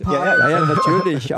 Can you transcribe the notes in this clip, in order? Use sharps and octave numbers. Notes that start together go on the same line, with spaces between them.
D#6
F#6
E6
E6
D#6
C6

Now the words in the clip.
Ja, ja, ja, ja, natürlich.